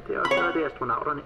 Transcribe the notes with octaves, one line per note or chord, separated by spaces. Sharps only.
B5
C#5
F#5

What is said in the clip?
det er også noget af det, astronauterne